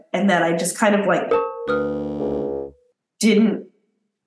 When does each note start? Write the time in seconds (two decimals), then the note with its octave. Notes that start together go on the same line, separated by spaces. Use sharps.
1.31 A#4 C5 A5 C#6
1.68 D2 B4 D#6 F6
2.19 C#2